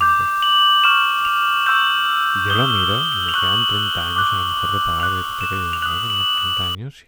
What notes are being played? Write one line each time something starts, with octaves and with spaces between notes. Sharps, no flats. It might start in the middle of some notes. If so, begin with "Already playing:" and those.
D6 G6 F7
F#7
C#6 F6 E7
F7
C#6 E6 G6 F#7
D#6 G6 G7
G7
G7
F#7
F7
C#6 F#6 F#7
D6 F#6
D6 F#6 F7
E7
F7
D#6 F#6 F#7
F#7
F#7